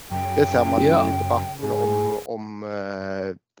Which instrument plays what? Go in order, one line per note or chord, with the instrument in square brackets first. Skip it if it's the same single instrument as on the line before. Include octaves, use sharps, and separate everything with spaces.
[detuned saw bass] F#2 [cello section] C#3 [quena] G5
[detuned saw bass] G#2 [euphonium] G#4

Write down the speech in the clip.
Det ser man ja. i debatten om, om uh,